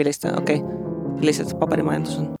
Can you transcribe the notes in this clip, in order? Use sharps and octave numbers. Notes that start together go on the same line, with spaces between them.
C#3 F3
G#3
D2
E3
C#3
G#3
F2
E3
D#3 A#3
C#4